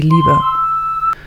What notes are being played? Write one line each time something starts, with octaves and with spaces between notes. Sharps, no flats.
C6
E6